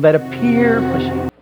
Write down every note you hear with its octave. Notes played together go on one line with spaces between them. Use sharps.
F2 C3 D#3 F#4